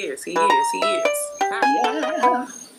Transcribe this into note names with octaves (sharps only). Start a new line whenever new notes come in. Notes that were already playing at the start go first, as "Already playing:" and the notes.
E3
A#5
E5
D5
G4
G#5
A4
D#5
B3